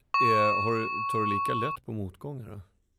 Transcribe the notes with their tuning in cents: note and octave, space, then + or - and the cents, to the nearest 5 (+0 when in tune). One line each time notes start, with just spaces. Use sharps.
C#6 +0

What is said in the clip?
eh, har du, tar du lika lätt på motgångar då?